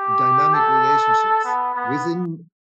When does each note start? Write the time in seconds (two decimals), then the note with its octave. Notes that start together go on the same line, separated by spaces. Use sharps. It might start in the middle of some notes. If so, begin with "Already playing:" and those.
Already playing: G4
0.54 A4
1.45 B3
1.75 B3